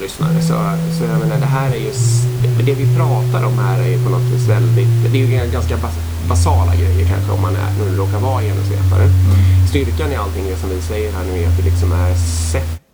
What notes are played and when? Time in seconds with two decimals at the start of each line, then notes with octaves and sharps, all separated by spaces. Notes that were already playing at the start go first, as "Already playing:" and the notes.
0.21 D#3
0.26 E3
1.12 D#3
1.35 C3
1.40 C#3
1.69 C3
1.97 A#2
2.19 B2
2.40 B2
2.53 A#2
2.62 B2
2.83 B2
4.44 A2
4.54 A#2
5.39 E2
6.24 F2
7.10 G2
8.81 F#2
9.66 E2
11.37 F2
12.22 E2